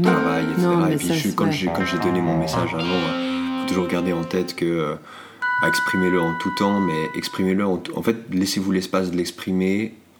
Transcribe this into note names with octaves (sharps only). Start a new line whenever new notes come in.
A3 C4 A4 A#4 F#5
E2
C4
G#2
D#2
A#2
C4 F5
B5 F#6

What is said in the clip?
au travail, etc. Non, et puis ça, je- quand ouais. j'ai donné mon message avant, il faut toujours garder en tête que euh, exprimez-le en tout temps, mais exprimez-le en, en fait, laissez-vous l'espace de l'exprimer